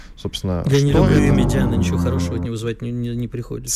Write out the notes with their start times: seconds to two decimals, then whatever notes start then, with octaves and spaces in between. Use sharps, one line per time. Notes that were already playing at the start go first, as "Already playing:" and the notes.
0.89 G1
1.72 F2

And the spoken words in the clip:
собственно, Я что не люблю это... имя Дианы, ничего хорошего от него вызывать не, не, не приходится.